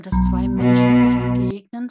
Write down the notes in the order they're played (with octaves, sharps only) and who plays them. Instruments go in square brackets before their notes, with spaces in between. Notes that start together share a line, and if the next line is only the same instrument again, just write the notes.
[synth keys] B1
[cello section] B2